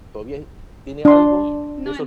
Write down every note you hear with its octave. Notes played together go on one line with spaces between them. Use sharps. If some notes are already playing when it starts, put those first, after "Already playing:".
D4 C6